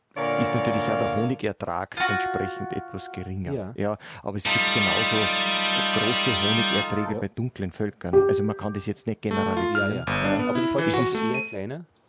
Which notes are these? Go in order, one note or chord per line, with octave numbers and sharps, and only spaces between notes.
A#2 D3 A#4 C#5 D5 F5
F4 F#4
G3 D#4 F4 A4
G4
A3
F4
F6
G1
D4
B3
E4
E3
F#4
A3
D#7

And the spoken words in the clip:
ist natürlich auch der Honigertrag entsprechend etwas geringer. Ja. ja aber es gibt genauso große Honigerträge ja. bei dunklen Völkern. Also man kann das jetzt nicht generalisieren. Ja, ja. ja. Aber die Volksstärke ist eher kleiner.